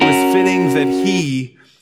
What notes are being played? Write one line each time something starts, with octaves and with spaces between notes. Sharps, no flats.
C#4 F#4 A#4